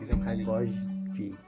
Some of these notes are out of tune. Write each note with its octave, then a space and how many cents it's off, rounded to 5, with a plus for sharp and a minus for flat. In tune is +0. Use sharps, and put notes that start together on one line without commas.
G3 -40